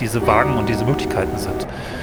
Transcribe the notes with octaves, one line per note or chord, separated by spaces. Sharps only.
D#2 G3 D#4 F#4 G4 F#5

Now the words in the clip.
diese Wagen und diese Möglichkeiten sind.